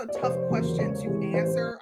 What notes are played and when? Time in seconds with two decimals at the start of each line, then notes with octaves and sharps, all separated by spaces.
0.08 D5
0.15 C#5
0.22 F1 C5
0.50 E2 C#3 F#3 A#3
0.78 C#2 C#5
1.06 C3 E3 G#3
1.34 A1 C5